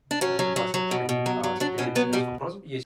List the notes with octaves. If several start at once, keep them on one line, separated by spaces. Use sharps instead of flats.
D4
F#3 C#4
F#3
F#3
F#3
B2
B2
F#3
F#3
F#3 D4
B2 C#4
F#3 B3
B2 G3